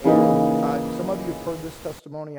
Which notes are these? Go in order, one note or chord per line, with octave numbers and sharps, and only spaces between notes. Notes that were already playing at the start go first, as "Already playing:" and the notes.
C#3 E3 A#3 D#4